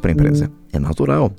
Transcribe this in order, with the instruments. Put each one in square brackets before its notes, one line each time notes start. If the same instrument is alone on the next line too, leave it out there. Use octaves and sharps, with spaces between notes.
[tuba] D3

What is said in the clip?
para a empresa. É natural.